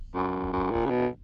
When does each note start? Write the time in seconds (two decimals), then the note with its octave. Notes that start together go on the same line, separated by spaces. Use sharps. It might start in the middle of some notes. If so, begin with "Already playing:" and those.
0.14 F#2
0.52 F#2
0.71 A#2
0.86 C#3
0.90 B2